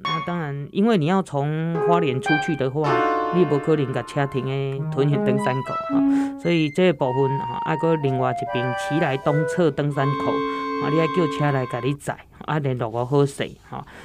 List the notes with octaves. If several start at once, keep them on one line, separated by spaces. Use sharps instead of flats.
C#6
G#4
G5
D4 D#4 F4 F#4 A4
D#3
G#3
B5
E5
C#4
C7
A#5
F5
D5 G5 B5 G6
B4 E5
C#4 A4 C5 C#6